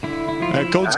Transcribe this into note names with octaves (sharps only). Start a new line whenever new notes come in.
D3 E4
E4
F3 F4
E4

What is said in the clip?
Un coach du hein?